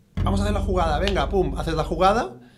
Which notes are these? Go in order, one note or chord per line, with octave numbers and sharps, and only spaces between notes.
F1 C2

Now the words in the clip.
vamos a hacer la jugada, venga, pum, haces la jugada.